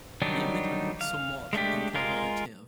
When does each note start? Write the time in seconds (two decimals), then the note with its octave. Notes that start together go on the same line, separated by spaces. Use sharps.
0.22 D#3 F#3 G3 D4 D#4
1.01 F5
1.53 G#3 A3 D4 G4
1.95 G#3 F4 A#4